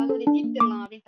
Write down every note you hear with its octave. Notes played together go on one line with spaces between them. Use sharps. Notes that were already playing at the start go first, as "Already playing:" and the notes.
Already playing: C#4
A4
D4
A#3
A#3 D6